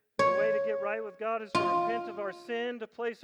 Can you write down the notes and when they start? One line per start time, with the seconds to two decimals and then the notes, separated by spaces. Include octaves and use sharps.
0.19 C#5
1.55 F4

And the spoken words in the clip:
the way to get right with God is to repent of our sin, to place